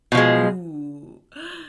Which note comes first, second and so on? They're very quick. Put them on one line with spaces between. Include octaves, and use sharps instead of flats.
B2 F3 G#3